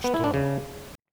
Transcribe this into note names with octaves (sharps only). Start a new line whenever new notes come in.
B3
E4
D4
C#3